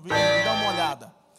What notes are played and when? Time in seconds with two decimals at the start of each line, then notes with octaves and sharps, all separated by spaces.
0.10 A1 D5 A5 G6 B6
0.43 G5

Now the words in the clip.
e, dá uma olhada.